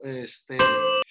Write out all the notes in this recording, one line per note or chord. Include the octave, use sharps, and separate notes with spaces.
C5 D6 E7 F#7